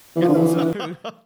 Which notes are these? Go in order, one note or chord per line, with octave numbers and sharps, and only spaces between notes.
E3
F3
D3
E3